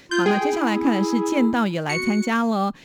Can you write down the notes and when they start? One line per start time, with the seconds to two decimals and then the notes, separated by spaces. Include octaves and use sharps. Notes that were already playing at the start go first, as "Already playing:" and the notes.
0.11 F4 G6
0.26 G#4 G5
0.52 E4
1.89 F#4 C#7